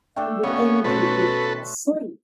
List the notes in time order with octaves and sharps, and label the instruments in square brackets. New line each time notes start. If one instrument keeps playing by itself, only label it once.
[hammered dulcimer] A3 D4 A4 [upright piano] G5
[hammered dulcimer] C#3 F#4 [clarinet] B3 [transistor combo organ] C#4
[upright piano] B2 A3 C#4 [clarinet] F#4 [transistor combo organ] A4 B4 [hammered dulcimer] C5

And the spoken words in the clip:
uh, with energy, with uh, sleep,